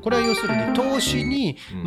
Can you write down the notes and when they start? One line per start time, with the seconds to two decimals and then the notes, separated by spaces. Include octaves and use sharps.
0.11 G4
0.24 D7
0.37 A#4
0.49 A3
0.68 C4
0.83 D#5
0.94 B6
1.06 D2
1.22 C#7